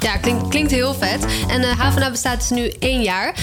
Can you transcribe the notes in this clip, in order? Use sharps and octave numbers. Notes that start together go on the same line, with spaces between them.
E2
F#2
G2
A2
F#2
E2
F#2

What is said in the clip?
Ja, klinkt, klinkt heel vet. En eh HVA bestaat dus nu één jaar.